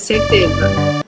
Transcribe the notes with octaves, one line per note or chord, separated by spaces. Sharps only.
F#1 D5
F#1
F#1
G2
D3